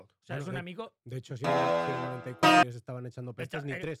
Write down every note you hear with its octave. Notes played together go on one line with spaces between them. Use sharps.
E2
F3 D#4